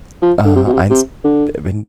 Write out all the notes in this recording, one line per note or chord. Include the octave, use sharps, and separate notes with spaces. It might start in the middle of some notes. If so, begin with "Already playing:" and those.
F3
D3
C3
B2
C3
C3
D3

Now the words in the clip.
äh, eins, wenn